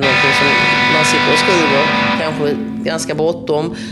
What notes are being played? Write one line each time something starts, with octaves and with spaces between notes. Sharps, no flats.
G3 B3